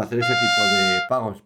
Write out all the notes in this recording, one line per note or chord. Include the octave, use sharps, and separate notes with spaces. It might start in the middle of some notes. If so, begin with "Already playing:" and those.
F5